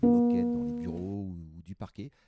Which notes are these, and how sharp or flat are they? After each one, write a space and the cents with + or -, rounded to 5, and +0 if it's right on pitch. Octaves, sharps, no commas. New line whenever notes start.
A#3 +45